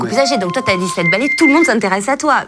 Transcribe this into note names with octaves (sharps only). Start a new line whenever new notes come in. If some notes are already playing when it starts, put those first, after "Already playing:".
F5
C6
C7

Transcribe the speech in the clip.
ouais. plus âgé. Donc toi, tu as 17 balais, tout le monde s'intéresse à toi.